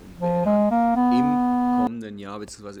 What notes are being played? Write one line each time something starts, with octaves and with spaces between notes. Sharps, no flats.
F3
G#3
A#3
B3